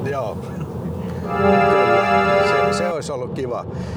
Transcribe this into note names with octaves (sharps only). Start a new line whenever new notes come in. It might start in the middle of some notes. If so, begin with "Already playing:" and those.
G3 G#4 D5 F5 E6